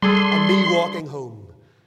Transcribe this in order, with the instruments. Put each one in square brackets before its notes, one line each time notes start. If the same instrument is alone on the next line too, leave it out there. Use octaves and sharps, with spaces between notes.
[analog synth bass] G3 [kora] D4 G#4 A4 [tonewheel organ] C6